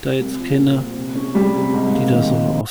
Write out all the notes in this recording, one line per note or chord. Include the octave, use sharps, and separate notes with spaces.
C2
F3
A#2
C4
C3
C#4
G3
C3
G#2
A#3
D#3
G#2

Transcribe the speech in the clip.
da jetzt kenne, die da so auf